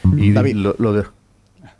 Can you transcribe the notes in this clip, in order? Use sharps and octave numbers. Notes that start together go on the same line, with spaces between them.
F#2
D3
G2
G#2